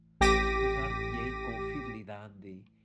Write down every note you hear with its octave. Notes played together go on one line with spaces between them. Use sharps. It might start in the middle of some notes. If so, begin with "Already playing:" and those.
A1 G4 D6 A#6 B6 D#7